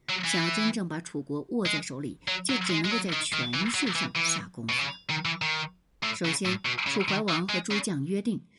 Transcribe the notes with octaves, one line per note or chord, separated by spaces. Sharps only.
F#3
E3
G#3
F#3
F#3
G#3
G#3
F#3
D#3
D#3
E3
F#3
E3
E3
B2
C#3
D#3
E3
D#3
A2
C#3
A2
B2
C#3
D#3
E3
G#3
C#3